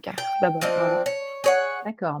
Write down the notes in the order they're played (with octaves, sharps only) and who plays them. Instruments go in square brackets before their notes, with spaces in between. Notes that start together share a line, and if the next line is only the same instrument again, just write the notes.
[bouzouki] G5
F3 C4 D4 D#5
C#5
G#4 C#5 F#5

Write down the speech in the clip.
carrière là-bas. Voilà. D'accord.